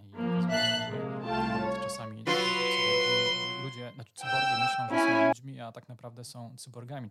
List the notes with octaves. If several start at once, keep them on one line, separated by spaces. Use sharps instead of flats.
F3 A#3
A#1 A#3 E5 A5 F#6 C7
C3 G#3 A#3
C2 A3 F4 G5 A5
C#5
F#3 F4 B4 C6
G5 E6
C#4 E4 G#5